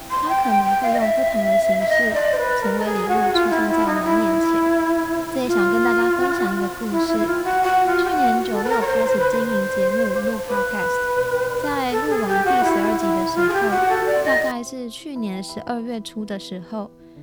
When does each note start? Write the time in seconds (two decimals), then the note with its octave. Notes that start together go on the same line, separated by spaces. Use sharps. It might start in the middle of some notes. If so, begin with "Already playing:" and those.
0.10 C6
0.29 G5
0.46 G5
0.65 G5
0.82 F5
0.94 D#5
0.99 E5
1.80 E5
1.89 D#5
2.14 D5
2.32 C5
2.38 B4
2.61 A#4
2.79 A4
2.85 G#4
3.09 F#4
3.33 F4
3.50 E4
3.68 E4
3.86 D#4
4.04 E4
5.47 F4
6.91 E4
7.08 E4
7.19 E4
7.26 F4
7.44 F#4
7.63 F#4
7.86 F4
8.05 G4
8.10 F#4
8.51 A4
8.64 B4
8.69 A#4
8.81 C#5
8.87 C5
9.05 C5
9.18 B4
9.31 C5
10.48 B4
11.91 A4
12.10 G#4
12.28 G4
12.45 F#4
12.63 E4
13.00 E4
13.35 F4
13.48 G#4
13.53 G4
13.70 F#4
13.89 A4
14.06 D5
14.25 D#5